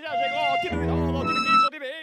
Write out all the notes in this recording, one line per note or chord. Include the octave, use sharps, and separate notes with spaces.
F5
E2
E6